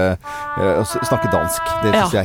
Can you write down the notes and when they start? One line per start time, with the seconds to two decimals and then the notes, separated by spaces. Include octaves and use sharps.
0.25 D4
0.90 E4
1.55 E4